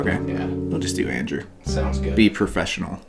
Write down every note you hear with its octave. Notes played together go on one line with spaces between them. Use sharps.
F#2 D3
C#2 G3